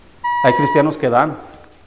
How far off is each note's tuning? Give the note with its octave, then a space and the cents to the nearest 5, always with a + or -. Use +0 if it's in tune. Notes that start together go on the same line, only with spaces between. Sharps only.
B5 -40